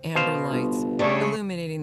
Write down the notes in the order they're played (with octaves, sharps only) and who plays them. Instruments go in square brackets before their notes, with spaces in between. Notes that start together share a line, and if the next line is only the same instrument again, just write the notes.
[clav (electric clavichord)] B2 C5 F5
[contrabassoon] G1
[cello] C#3 A3 [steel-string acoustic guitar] G3 D4 C#5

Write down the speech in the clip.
amber lights illuminating